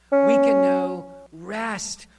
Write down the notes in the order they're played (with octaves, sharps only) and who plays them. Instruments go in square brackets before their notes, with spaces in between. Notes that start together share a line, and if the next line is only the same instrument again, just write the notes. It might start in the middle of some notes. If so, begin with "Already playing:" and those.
[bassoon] C#4